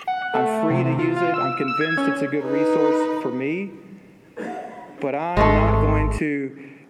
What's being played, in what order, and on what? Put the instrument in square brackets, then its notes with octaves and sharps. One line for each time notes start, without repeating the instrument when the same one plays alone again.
[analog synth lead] F#5
A3
C3
F4
F4
E6
E6
G#6
C#4
[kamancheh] D#4 B4
[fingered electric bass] G#1 [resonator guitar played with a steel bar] G#3 A3 A4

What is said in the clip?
I'm free to use it. I'm convinced it's a good resource for me, but I am not going to